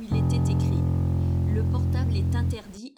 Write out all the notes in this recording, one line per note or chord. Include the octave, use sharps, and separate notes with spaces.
F2 C3